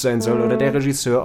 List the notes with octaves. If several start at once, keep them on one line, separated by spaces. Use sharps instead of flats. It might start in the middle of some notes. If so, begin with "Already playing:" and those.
A3